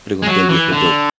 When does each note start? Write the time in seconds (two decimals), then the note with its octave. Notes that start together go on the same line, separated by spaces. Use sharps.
0.22 G#3
0.27 F#3
0.49 E3
0.72 D3